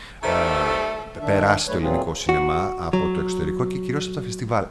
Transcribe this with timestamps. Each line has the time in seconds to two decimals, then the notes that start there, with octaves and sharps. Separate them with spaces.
0.23 D#3 G3 A3 A4 B4 C5 E5 A#5
1.20 D#3 D4 E5
1.67 G#2 G3 A3 B4 C#5
1.80 A#2 E3 F#3 C4 F4 G#4
2.29 F#4
2.93 F#3